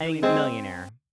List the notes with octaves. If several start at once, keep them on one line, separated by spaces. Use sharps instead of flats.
G#3 C4